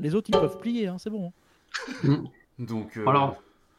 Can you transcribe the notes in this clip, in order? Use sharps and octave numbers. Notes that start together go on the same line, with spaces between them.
F#3 G3 G4 A4 D5